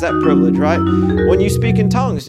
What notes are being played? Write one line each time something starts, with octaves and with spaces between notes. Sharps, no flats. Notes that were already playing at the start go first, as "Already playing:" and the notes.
Already playing: E2
D#3 D#4 F#4
F#3 C#4 E4
F#3
F#2
F#2 E4
F#3 D#4 F#4
D#2
G#4
E2 F#4 A#4
B2
B2
F#3